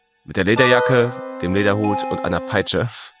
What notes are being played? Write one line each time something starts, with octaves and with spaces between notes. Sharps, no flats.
B4 D#5 A5 D6
C4
G#5